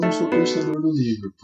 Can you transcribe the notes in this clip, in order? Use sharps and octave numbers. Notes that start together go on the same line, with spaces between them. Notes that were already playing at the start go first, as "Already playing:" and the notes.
A3 D#4
B3 F#4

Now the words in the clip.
não sou torcedor do Liverpool.